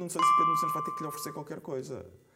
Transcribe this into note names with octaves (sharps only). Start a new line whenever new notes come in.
C6 D6